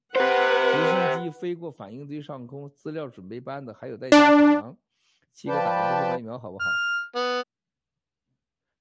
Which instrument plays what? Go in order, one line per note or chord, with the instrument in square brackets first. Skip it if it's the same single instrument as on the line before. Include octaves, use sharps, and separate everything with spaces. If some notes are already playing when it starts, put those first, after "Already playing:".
[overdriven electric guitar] G4 C5 [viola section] B4 F#5
[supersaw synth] D4
[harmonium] F3 B4 D5 G5 A5
[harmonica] F6
B3